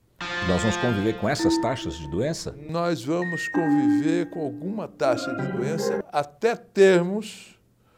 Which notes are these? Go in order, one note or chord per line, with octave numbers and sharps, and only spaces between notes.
F3
E4
A#6
D4
C#4 E4 D#5
C4 F5
C#3 F#3 G4 G5 B5
G#3
G3 G4 G#4 A#4 C5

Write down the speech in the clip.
E nós vamos conviver com essas taxas de doença? Nós vamos conviver com alguma taxa de doença até termos